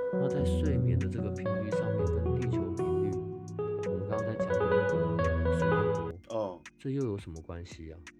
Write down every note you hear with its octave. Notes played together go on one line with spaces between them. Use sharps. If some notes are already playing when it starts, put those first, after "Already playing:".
Already playing: B4
F#3
E2
F#3
B2
F#2
F#3
G#2 C#5
E3 B4
E2 G#4
B2 F#3 F#4
F#2 E4
E3 F#4
G#2
E3
G#2 G#4
G#4
F#3 B4
G#2 C#5
F#3 C#5
B4
G#2 G#4
B4
E3
E2 C#5
E3 B4
B4
G#2 G#4